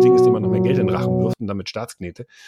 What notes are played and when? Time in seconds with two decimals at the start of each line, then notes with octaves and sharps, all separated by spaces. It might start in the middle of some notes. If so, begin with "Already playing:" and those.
Already playing: B2 F#3 F#4
0.37 A#2 F#3
0.95 B2 F#3